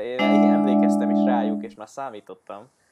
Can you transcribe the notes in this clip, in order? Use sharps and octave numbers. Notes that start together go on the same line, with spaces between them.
G#3 D4 E4 D5 E5 F#5